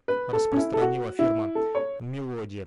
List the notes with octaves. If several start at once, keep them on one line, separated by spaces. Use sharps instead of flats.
B4
A4
C#4
E4
A4
F#4
E4
A4
C#5